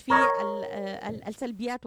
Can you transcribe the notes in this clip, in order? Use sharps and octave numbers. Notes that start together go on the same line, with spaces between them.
A#4 C#5 D#5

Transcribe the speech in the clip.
فيه ال- ال- السلبيات